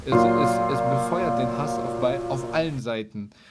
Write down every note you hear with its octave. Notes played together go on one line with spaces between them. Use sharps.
A#2 F#3 F4 D5 F5 C6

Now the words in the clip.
Es, es, es befeuert den Hass auf, bei, auf allen Seiten.